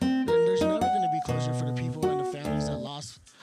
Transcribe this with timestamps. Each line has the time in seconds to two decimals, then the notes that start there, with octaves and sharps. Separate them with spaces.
0.01 C4
0.28 A#4
0.61 D#4
0.81 F#5
1.29 B2
2.02 F#4
2.45 D2